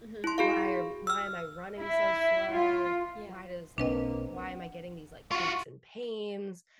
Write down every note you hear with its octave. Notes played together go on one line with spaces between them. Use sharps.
E4 C6
F#4 G#4 F5
E6 F6
E4
F4
B1 A#3 C4 D4 B4 D#5
F#5
F4 F#4 C#6